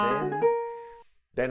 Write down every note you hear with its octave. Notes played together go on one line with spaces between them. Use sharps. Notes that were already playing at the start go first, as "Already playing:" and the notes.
Already playing: G#3
G#4
F#4
G#4
A#4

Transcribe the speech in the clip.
then, then